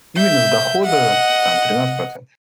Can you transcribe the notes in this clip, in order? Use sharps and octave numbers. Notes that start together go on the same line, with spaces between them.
E5 G6
D#5 F#5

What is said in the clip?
Именно с дохода там 13%.